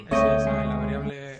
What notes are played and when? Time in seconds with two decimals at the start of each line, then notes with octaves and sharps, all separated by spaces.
0.11 D2 A3 C4 C#5 D#5 G5
0.47 G#3 G#4